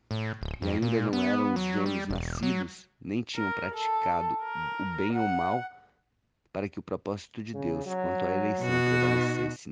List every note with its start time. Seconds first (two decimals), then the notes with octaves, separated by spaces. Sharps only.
0.11 A2
0.41 D1
0.62 F2
0.82 A#2
1.13 B3
1.56 F#3
1.86 G3
2.10 E1
2.43 F#3
3.35 A#4
3.74 A4
4.43 A#4
5.13 F#5
7.54 C#3
7.86 F#3
8.61 B2 F#4
9.06 D#4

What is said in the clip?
E ainda não eram os gêmeos nascidos, nem tinham praticado o bem ou mal, para que o propósito de Deus quanto à eleição prevalecesse,